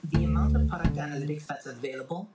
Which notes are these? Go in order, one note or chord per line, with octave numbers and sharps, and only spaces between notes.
D2
D3